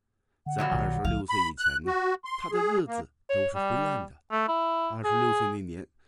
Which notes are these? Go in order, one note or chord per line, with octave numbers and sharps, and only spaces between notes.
D3 F#5
A#2 F#3 G3
B1 D#3
C2 D3 F3 F5
B5
F#6
F#4
C6
G#4
A#3
C#5
G3
A3
E4
G#4